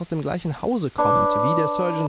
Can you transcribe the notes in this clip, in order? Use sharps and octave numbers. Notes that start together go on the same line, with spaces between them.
D4 B4 C#5 D6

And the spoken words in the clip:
aus dem gleichen Hause kommt wie der Surgeon